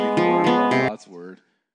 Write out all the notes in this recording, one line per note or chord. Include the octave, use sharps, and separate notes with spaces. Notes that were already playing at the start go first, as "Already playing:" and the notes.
Already playing: G#3 B3
F3
G#3 B3
C3